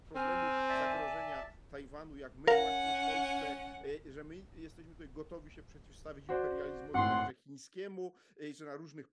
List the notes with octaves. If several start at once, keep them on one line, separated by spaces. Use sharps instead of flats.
C4 G#5 F6
D5 E5 A5
C#4 A#4 F5 F#5
F#4 C5 D5
G#1 A2 F#5 C6